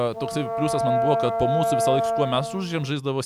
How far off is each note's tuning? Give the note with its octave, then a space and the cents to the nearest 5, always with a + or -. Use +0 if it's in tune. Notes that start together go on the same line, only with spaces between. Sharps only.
A#3 -45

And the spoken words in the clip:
toksai pliusas man buvo, kad po mūsų visą laiką, kuo mes užžėm, žaisdavo